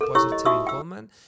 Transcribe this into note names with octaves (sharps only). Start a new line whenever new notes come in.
A4 A#4
E4 G4 C#5 C#6 E6
D#5
D#4 F#4 E5 C#6 D#6 E6
G5 E6